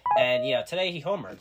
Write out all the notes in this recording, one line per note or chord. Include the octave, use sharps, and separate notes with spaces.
B5
G#5
E5
D#5